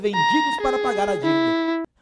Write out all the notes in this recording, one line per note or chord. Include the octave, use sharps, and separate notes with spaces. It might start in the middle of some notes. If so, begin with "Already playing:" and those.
A#5
G#4
E4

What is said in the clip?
vendidos para pagar a dívida.